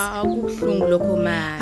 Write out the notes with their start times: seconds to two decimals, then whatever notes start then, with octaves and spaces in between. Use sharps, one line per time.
0.23 A3 F4
0.43 A4
0.62 F3 B4
0.81 C5
1.00 G#2 D5